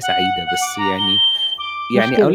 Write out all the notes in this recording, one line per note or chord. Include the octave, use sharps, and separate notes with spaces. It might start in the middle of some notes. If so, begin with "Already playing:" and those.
F#5
F#5
D6
A#5
G7
D6
G5